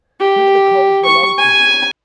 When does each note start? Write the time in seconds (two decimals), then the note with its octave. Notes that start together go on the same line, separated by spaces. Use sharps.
0.20 G4
1.05 C#6
1.38 G#5